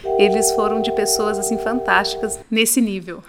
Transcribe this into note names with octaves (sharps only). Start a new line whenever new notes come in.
G4 A#4 E5 F#5 G5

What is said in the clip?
eles foram de pessoas assim fantásticas nesse nível.